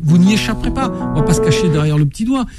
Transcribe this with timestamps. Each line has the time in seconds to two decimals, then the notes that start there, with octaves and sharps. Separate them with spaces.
0.08 B2
0.26 B2
0.63 E3
0.82 F#3
1.00 B2
1.18 A3
1.37 A3
1.56 A3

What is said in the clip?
Vous n'y échapperez pas. On va pas se cacher derrière le petit doigt.